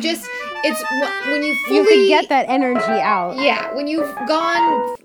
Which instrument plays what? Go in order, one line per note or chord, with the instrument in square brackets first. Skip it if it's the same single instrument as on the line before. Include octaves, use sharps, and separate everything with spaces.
[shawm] B4
D5
A5
D#5
A5
G4
B4
C#6
D5
C5
[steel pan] F#5
C6
E5
G5
C#6
C6
E5
D5
G#5
C#6
A#5
B4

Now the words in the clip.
just, it's when you fully you get that energy out Yeah, when you've gone